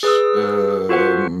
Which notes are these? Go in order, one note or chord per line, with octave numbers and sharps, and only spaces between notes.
G#4 B4 D#6 E6
F4 F#4 A4 C5 F#5